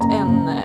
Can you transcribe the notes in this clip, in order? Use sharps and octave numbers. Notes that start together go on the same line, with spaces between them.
F#1 A#5
F#1